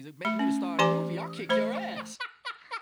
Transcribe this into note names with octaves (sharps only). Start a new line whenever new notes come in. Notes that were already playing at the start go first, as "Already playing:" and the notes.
A3 B5
C#4
E3 G4 D5 G#5 A#5 D6
A3 C5 B5